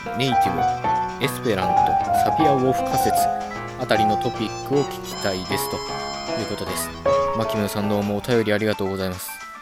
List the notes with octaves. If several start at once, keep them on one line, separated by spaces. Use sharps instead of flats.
A#3
G5
B2
F#5
F#3 A5
B2
G3 G#5
G5
G#5
F#5
G5
G#2
F5
F#5
G#5
E3 G5
F5
C4
G5
F#5
F5
G#3 F#5
A#2
F3 G5
A#2
F#3
C#2
C#3
C#2
E3
E2
C#3 C#5
A3
G3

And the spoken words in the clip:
ネイティブ、エスペラント、サピアウォーフ仮説あたりのトピックを聞きたいですということです。マキムさんどうもお便りありがとうございます。